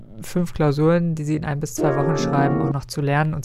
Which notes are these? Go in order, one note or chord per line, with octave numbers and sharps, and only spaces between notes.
D#4 F4 G4 A#4 C#5
C#4 G4 A4
C#3 F3 A#3 C#4
E3 C4 C#4 F#4 A#4
D#3 E3 A#3 B3